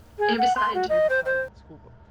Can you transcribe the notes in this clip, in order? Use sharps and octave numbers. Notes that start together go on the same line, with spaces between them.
G#4
F#5
C6
F#4
D#5
C5
C5